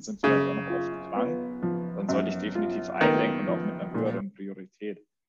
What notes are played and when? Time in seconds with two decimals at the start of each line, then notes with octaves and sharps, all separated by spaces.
0.23 F#2 C#3
0.70 F4
1.16 B3
1.63 F3
2.09 F#2
2.55 F4
3.01 D#3 B3
3.47 F3
3.94 A#2